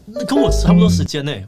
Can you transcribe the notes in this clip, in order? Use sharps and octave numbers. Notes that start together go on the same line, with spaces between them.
D5
G4 G#4 A#4 E5 G#5
G#1
F3 D7
F#2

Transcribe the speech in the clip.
跟我差不多时间呢？